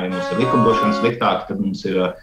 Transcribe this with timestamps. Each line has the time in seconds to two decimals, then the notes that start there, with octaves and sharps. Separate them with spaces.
0.10 C#4 C#5
0.41 D#4 F#4
0.70 C#4 F5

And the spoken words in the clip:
Ja mums ir likumdošana sliktāka, tad mums ir.